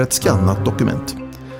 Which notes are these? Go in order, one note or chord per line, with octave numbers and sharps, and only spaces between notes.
G2
C#3